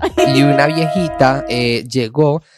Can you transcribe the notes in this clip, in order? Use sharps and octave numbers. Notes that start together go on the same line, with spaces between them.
E4 D#5 F5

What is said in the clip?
y una viejita llegó